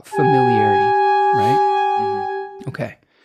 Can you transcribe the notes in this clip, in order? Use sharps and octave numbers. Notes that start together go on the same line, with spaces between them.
G4 G#5